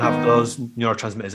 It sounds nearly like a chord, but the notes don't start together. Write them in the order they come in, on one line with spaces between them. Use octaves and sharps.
D#4 D#3 B3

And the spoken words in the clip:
have those neurotransmitters